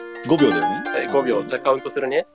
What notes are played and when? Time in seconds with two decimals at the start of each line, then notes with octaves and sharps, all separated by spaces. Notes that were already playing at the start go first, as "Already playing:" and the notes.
Already playing: A#3 F4
0.15 A#5
0.38 D4 A5
0.51 G5
0.62 G#5
0.85 F4 G5
1.02 G5
1.08 F#5
1.31 D4
1.78 F4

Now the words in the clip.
?5 秒だよね。はい、5秒。じゃあカウントするね。